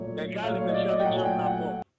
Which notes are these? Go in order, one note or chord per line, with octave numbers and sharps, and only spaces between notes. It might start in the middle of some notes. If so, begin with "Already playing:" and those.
Already playing: A#2 F#3 A3 C#5
A#2 F#3 A3 F5
C#5
D#5
D5
D#5
G5
A#2 F#3 A3 F#5
G#5
G5
G5
F#5